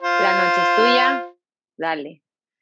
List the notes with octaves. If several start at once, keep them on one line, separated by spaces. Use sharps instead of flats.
F4 C5